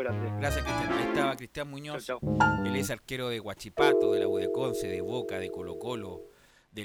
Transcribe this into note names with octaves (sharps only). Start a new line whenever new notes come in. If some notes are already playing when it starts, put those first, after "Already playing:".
G#2
C#2 D#5 G6
A#1 D4 E4 G#5 D6
A3 C4 C#4 E4 F4 G4
D2 G#2
A5 F6
G2
E4 F#4 G#4 A#4 E5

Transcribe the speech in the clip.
grande. Gracias, Cristian. Ahí estaba Cristian Muñoz. Él es arquero de Huachipato, de la U de Conce, de Boca, de Colo Colo, de